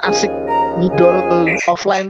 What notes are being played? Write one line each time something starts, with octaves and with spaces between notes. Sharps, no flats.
D#2 C#3 F3 G#4 G#5
A#4 A#5
G#4 G#5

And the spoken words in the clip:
asik ngidol offline